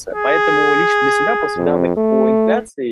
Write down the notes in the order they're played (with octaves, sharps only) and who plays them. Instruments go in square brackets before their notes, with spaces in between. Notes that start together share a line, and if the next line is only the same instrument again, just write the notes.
[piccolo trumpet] G#4
[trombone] F2
A3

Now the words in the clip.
Поэтому лично для себя после данных по инфляции